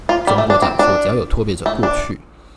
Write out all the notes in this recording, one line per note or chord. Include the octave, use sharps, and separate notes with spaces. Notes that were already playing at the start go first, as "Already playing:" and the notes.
F4
G3
A3
D4
C4
D4
A3
D4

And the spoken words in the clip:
中国讲说，只要有脱北者过去，